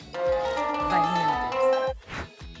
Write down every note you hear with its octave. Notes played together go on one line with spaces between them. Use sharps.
F3
G#3
A#4
D4
D4
G#4
A4
A4
B3
C4
G5